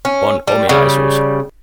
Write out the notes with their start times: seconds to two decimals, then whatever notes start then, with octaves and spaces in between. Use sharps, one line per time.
0.05 C#4
0.47 G3
0.69 C#3 G3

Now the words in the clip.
on ominaisuus.